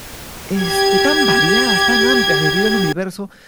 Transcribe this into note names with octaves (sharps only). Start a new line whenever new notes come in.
G4 G#6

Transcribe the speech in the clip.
este, tan variadas, tan amplias debido al universo,